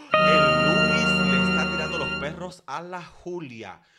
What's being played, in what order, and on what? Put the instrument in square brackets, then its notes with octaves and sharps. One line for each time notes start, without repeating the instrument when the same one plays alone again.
[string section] D#2 F#3 F6 [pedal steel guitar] D#5